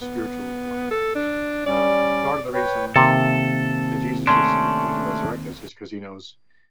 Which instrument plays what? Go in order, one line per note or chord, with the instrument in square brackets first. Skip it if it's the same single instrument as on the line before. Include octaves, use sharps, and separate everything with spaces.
[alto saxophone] B3
A4
D4
[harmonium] G3 C#4 [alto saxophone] D5
[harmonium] B4 C#5 G5
[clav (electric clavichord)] C3 [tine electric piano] D#3 A#3 C4 [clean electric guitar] A4
[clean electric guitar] A3 C#4 D4 [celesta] C6